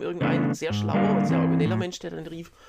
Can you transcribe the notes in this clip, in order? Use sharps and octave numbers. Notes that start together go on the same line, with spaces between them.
C#3 E3 A3 B3 D4
G#2
D3 G3 A#3 D5 F5
E3 C4 E4
A2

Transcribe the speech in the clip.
irgendein sehr schlauer und sehr origineller Mensch, der dann rief,